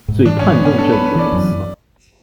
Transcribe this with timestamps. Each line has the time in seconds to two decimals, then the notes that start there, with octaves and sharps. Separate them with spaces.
0.08 G#2
0.25 E3 D4
0.39 G#2 C#4
0.52 B3
0.61 C#4 D4
0.78 D4 A4
0.92 D4 B4
1.06 B4
1.15 E3 D5
1.33 F#2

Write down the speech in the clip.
最看重这里的粉丝吧，